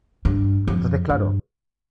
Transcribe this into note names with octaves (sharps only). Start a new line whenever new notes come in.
G2
F2
G2